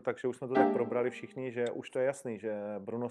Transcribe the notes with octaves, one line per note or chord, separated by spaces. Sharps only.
G#3 A#3 D4 G4 E5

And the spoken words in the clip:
tak, že už jsme to tak probrali všichni, že už to je jasný, že Bruno